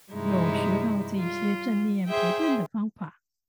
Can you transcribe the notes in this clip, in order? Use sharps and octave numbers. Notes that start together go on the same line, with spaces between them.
G2 C3 E3 G#3 D#4 E4
G3 F4
G#4 C5 E5 G5